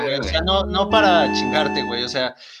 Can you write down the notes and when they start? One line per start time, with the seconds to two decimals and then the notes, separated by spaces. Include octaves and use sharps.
0.24 D2 G#3
0.91 F2 D#4 F#4 A5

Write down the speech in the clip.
güey, o sea, no, no para chingarte, güey, o sea,